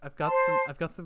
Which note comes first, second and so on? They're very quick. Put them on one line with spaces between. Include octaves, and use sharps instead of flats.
A5 C6 C5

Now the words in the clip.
I've got some. I've got some